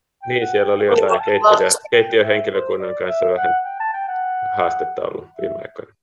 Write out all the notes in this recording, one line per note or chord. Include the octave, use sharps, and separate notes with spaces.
G5
F#5
G5
A5
G5
A5
G5
E5
C5
D5
E5
F#5
G5
A5
G5
F#5
E5